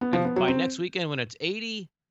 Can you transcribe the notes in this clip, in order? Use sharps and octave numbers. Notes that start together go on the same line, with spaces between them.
B3
F3
B3
F#3
C4